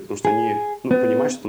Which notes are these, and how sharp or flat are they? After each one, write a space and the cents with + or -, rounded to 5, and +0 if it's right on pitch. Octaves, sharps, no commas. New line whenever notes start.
G#4 +0
B3 +35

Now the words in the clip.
потому что они, ну, понимают, что,